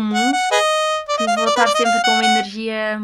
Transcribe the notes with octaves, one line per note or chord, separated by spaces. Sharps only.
F#5
F#5
G#4 B4 D#5
D5
D#5
F5
D#5
D5
B4
D5
D#5
F5
F#5
F#5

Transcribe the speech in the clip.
mundo, que vou estar sempre com uma energia